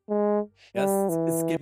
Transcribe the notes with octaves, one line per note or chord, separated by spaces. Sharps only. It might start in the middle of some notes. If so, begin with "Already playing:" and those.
G#3
G3
E3